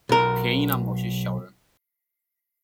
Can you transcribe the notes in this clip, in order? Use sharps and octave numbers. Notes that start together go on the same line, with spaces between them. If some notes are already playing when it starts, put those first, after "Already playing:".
B1 A#4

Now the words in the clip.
便宜了某些小人。